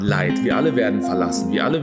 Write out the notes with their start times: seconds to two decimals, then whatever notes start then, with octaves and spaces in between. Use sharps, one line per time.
0.08 D3 G#3
0.24 G#3
0.29 C4
0.40 G#3
0.51 C4
0.56 G#3
0.72 F4
0.88 F4
1.03 F5
1.20 A#3
1.36 G#3
1.51 G#4